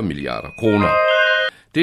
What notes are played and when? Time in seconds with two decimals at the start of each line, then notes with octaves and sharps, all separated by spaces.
0.21 D#7
0.64 A#4
0.80 C5 D#5 D#6 C7 D#7
1.08 F#6 F7 G7
1.27 A#6